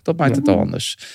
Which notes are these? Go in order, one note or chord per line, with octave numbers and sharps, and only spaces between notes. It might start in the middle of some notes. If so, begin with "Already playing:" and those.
C4
C#4
D4
G#3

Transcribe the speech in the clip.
Dat maakt Ja. het al anders.